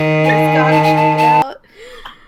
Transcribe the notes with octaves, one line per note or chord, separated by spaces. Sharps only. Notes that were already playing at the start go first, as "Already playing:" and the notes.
Already playing: D#3
G#5
A5
G#5
A5
A5